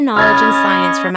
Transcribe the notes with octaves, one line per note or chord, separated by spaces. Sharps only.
C#4 D#5 B5 F6 G#6 A6